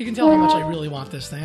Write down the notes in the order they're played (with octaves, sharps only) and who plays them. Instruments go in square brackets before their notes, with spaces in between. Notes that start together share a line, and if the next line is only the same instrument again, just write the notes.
[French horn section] D#4